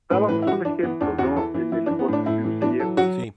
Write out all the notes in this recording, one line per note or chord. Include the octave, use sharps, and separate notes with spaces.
A2 B4
E3 B4
E4
E3 F#4
E3 D4
E3 B3
E2 D4
E2 F#4
E3 A4
E3
E3 E4
D4
E3
B3
A2 D4
A2 E4
E3
E3 D4
F#3 A4
F#3 F#4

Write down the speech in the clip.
Dábamos un ejemplo, ¿no? En el foro que tuvimos ayer, sí.